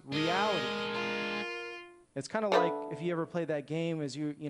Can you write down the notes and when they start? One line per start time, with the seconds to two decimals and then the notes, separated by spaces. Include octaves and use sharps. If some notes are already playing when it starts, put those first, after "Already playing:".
0.12 G#3 D4 A#4 D#5
0.94 F4
2.52 D3 A3 B4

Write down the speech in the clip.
reality. It's kind of like if you ever played that game as you, you